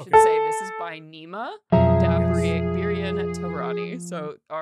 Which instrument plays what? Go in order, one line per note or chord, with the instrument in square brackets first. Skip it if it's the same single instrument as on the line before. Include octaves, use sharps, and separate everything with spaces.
[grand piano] A4
[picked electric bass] F2 B2 F#3 [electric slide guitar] F3 [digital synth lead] G#4 [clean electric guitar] E5 A#5